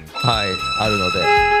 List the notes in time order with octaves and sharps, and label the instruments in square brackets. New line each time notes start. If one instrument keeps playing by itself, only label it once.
[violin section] E6
E6
[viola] G#4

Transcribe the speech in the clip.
はいあるので。